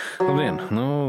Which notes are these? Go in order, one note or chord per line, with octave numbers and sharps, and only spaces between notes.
F#3